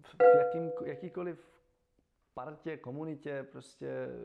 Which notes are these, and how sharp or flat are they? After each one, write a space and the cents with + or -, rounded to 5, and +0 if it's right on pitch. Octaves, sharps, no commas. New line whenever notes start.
B4 +0 F5 +20